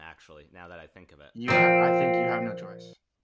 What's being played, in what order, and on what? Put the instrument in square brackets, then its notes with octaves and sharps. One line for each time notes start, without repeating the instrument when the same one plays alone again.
[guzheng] A#2 F3 [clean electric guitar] C4 [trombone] F4